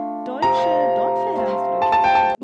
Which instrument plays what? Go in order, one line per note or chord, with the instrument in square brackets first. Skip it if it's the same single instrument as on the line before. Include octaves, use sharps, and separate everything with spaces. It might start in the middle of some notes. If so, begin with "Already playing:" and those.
Already playing: [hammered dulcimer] A3 D4 F4
[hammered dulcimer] C3 F3 C4 [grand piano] A#5
[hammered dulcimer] A3 C4 F4 C5
[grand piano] A5
A5
G5
A5